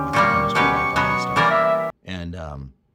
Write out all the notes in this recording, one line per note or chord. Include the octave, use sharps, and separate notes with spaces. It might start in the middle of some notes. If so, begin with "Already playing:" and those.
Already playing: D3 C#4 G4
A#2 G3 A#3 C#6
B2 F#3 C#4 G4 B4 C#6
C#6
B2 F#3 B3 C#6
E3 G3 A#3 E4 A#4 D5
E5
E5